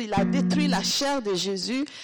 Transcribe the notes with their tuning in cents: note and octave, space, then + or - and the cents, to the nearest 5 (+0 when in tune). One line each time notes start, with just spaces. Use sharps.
F#3 -40 A#3 +5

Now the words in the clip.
Il a détruit la chair de Jésus